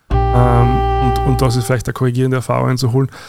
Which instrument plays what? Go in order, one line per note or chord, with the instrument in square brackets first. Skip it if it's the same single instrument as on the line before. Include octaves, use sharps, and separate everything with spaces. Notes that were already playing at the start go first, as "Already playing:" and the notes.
[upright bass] A#1 [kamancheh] G4